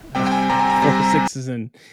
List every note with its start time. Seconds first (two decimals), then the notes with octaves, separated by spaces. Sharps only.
0.15 C3 G3 C4 G5
0.27 G5
0.32 G#5
0.49 C3 G3 C4 A#5
0.59 G#5
0.70 A#5
0.82 C3 G3 C4